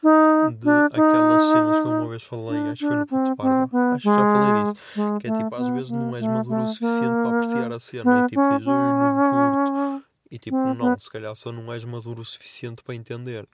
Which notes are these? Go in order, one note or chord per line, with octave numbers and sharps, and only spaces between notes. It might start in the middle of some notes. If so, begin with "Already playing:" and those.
D#4
D4
D#4
D4
D4
C4
C4
B3
G#3
G#3
A3
B3
A#3
A3
A3
A#3
B3
C#4
C#4
C4
B3